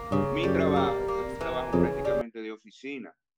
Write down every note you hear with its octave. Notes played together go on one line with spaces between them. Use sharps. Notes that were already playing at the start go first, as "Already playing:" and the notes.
Already playing: A#3
G2 C#3
F#2 G3
A#3
A#3
E3
F2 C#3
G3